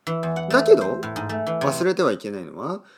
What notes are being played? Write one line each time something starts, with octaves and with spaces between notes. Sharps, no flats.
E3
E2
F#5
A3
C5
A2
G#2
A3
E3
C3